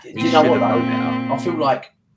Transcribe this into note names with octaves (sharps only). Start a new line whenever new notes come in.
A#2 C4